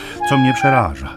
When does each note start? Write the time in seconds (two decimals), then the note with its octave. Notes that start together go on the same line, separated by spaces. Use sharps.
0.20 G#5
0.61 G5